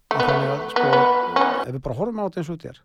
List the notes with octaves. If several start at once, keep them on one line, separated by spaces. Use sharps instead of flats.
A3
B3
A3
B3
B3
C#4
B3